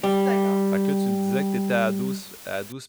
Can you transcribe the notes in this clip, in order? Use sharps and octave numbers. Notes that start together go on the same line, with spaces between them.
G3 G4